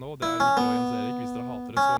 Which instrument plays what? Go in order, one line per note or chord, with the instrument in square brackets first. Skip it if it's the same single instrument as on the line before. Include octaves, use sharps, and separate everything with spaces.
[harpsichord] E4
C#4
B3
C#4